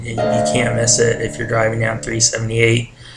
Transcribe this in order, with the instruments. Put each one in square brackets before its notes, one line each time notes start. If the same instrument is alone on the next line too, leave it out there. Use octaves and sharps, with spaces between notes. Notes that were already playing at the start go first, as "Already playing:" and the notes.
[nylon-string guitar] D2 D#5 F5